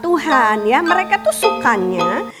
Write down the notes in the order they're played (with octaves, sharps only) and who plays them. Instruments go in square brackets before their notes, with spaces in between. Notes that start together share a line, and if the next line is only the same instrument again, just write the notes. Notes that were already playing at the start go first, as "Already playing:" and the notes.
Already playing: [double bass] A3
[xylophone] D#5 A5 D#6 G6
D#5 A5 D#6 G6
[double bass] A#3 [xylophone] G4 C5 F5 A5 D#6
[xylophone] G4 C5 F5 A5 D#6